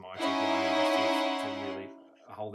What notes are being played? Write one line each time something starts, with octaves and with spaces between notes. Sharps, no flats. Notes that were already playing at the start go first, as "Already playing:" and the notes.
C#4 D#4 E4 F#5 C6